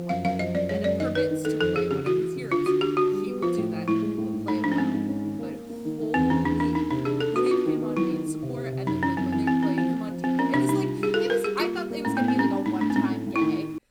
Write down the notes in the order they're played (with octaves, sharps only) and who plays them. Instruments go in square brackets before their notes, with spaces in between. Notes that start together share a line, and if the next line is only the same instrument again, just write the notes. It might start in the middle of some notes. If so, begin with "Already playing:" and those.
Already playing: [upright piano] F3
[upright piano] F#2 [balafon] F5
[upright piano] F#2 [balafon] F5
[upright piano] F3 [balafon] D#5
[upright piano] F#2 [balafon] D5
[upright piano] G#3 [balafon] C#5
[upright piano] F#2 [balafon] D5
[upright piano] D#3 [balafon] D#5
[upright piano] D#3 [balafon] B4
[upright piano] D#3
[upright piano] D#3 [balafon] A4
[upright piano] F2 [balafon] A4
[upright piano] F2 [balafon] G#4
[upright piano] C#3 [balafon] G4
[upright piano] E3 [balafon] F#4
[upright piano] E3
C#3
[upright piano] D3 [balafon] F4
[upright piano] D3 [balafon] F#4
[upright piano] D3 [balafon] G4
[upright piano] D4 [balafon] F#4
[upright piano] G3
B3
[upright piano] F3 [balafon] F4
[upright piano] A2
F3
[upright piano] A2 [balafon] E4
[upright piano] G#3
A2
G#2
[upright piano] A3 [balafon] D#4
[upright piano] F3 [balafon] D4
[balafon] C#4
[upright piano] G#2 [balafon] C4
[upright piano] G#2
C#4
D#3
A#3
A#3
A#3
D#3
D#3
[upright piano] E2 [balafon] C4
[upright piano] E2 [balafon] C#4
[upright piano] E2 [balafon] D4
[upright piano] A#3 [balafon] D4
[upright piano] A#3 [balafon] D#4
[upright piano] C3 [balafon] D#4
[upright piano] D4 [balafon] G#4
[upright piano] D4 [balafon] A4
[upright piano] B3 [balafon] F#4
[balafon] F#4
[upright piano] D4 [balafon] F4
[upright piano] D#3
B3
[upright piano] F#3 [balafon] E4
[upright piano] D#3
D#3
C3
C3
C3
[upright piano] F#2 [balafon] D#4
[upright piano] E3 [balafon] C#4
[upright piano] F#2 [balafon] C4
[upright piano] E3 [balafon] C4
[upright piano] E3 [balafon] C4
[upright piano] E3 [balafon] C#4
[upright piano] F3 [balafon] C4
[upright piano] F3
F3
[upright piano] F3 [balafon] C4
[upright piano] A#3 [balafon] C#4
[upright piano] C3 [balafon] D4
[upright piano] G3 [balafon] D#4
[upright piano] F4
[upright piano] G3 [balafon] G#4
[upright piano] F4 [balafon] A4
[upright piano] G3 [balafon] A#4
[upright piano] G3 [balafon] G#4
[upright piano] A#3 [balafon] F4
[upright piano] G3
A#3
[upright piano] A2 [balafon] C#4
[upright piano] A2 [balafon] B3
[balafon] C4
[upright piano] G3 [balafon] C#4
[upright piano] D4
[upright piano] A2 [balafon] D#4
[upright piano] A3 [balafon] D4
[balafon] C4
[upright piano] A2 [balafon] C#4
[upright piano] A3
A2
[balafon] E4
[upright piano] D#3 [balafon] D#4